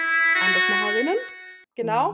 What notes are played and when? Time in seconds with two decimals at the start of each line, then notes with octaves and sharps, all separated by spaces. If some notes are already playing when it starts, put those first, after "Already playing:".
Already playing: E4
0.35 F#4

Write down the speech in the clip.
Andersmacherinnen. Genau.